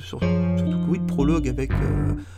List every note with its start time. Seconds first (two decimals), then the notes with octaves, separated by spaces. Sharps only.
0.22 F#2 F3 G#4 C#5
0.67 D#4
1.19 A1 D4
1.70 G1 F#2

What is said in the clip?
Surtout que oui, le prologue avec euh,